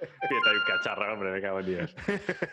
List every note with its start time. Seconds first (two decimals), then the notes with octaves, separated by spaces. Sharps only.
0.21 G5
0.32 C6
0.43 F6
0.53 F6
0.64 F6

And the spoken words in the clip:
Pídete ahí un cacharro, hombre, me cago en Dios.